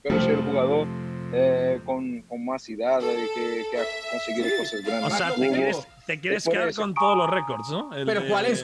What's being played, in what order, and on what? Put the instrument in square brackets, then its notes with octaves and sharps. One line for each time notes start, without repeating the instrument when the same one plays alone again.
[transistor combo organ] F2 C3 [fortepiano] F3 G3 [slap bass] A3
[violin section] A4
E5
A6
F5
[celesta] G#5 A#5 C#6 D#6 D7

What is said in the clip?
quiero ser jugador eh, con, con más edad, que, que ha conseguido Sí. cosas O grandes. sea, en el te quieres, te quieres quedar eso. con todos los récords, ¿no? El Pero ¿cuál es?